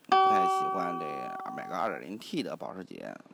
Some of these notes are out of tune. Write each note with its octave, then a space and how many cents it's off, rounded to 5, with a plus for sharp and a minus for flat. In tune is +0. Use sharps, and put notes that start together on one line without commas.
G4 -45